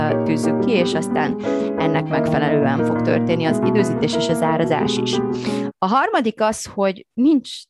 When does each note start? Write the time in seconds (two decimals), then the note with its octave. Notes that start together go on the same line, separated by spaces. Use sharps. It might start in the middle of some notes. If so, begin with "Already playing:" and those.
Already playing: A#2
0.09 A#3 D#4 G4 C#5
0.26 A#2
0.43 A#3 D#4 G4 C#5
0.60 G3
0.77 B3 G4
0.93 G3
1.11 B3 G4
1.27 G#3
1.44 C#4 E4 G#4 B4
1.60 G#3
1.78 C#4 E4 G#4 B4
1.94 D#3
2.11 A#3 E4 A#4 D#5
2.27 D#3
2.44 A#3 E4 A#4 D#5
2.61 A#2
2.78 A#3 D#4 A#4
2.95 A#2
3.11 A#3 D#4 A#4
3.29 B2
3.45 G#3 B3 E4
3.62 B2
3.79 G#3 B3 E4
3.96 A#3
4.13 E4 A#4
4.29 A#3
4.46 E4 A#4
4.63 B2
4.80 G#3 B3 G4
4.96 B2
5.13 G#3 B3 G4
5.30 B2
5.47 G#3 C#4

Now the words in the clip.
tűzzük ki, és aztán ennek megfelelően fog történni az időzítés és az árazás is. A harmadik az, hogy nincs,